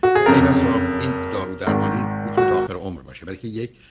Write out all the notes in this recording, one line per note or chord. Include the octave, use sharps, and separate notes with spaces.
F#4
G#4
F#1 F2 C#3 A#4
G#1 G#2 D#3
F#4